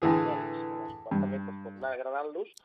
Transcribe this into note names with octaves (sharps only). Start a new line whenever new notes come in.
A2 D3 E3 G#4
G2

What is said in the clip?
polimèrics, en els quals també doncs, pot anar agradant-los.